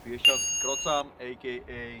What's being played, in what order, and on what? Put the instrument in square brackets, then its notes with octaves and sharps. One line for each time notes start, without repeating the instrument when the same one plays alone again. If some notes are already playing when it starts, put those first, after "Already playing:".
[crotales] F7